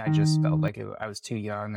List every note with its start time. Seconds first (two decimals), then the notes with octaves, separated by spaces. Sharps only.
0.06 D#3